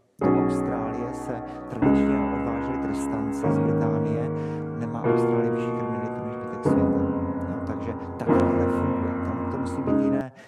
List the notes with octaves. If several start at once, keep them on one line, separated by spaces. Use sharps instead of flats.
B1 B2 F#3 C#4 G#4
C#2 C#3 G#3
G#2 D#3 A#3 C#4
B2 A#3 F4
F#1 F2 C#3 G#3 B3
F#1 F2 F3 A#3
C#3 G#3 D#4